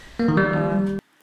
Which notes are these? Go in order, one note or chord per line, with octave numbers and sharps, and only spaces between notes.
A#3
D#3
G3